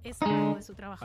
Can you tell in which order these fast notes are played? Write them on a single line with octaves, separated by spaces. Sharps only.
D#4 G#3 D3